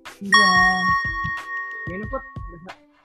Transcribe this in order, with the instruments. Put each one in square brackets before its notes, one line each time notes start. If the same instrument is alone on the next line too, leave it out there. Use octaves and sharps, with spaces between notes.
[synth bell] C#6 A#6